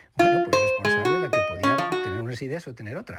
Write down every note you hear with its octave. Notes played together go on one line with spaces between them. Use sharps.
F4
C5
G#3
F#4
D#5
C#4
F3
F#4